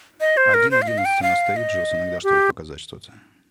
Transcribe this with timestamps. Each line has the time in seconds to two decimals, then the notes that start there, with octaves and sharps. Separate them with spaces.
0.21 D#5
0.37 C5
0.54 A#4
0.71 C5
0.82 F5
0.88 D#5
0.98 F5
1.05 G5
1.22 F5
1.56 D#5
2.24 G4